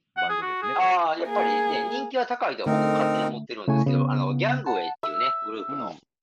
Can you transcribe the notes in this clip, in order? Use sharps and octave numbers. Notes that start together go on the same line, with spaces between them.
F#5
G#4
F#4
G#4
C#5
A#3 G#4
D3 A3 C4 D#4 A#4
C#3 A3 E4 G#5 C#6
C#3 B3
F#5 A5
E5 E6